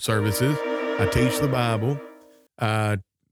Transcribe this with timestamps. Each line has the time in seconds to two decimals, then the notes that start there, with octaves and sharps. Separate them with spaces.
0.11 C4 D#4 E4 A#4 D5